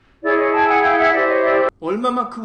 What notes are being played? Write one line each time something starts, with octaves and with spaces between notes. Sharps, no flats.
E4 G#4 C#5 D5
C#5 D#5
G5 A5
F#5 G#5
F5 G5
E5 F#5
E4 G4 C5 D5 E5
C#5 D#5
D5 E5